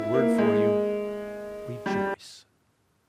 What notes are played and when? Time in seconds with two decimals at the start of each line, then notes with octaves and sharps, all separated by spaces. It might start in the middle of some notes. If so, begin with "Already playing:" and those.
Already playing: E4
0.14 A#3
0.38 G#3
1.86 G3